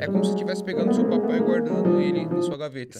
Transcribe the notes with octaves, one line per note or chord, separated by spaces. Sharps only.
G3
F#3 G#3
A#3
G3 A3
A3 B3
A#3 C4
G#3 A#3
A3 B3
G#3 A#3
F#3 G#3
F3 G3
F3
E3
F3